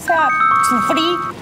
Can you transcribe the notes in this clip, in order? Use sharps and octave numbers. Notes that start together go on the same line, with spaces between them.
G6
D#6
C#7
E6
C#6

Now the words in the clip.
sea, sufrí,